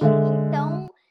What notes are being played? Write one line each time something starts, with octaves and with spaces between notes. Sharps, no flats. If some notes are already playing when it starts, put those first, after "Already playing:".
D3 G#3 E5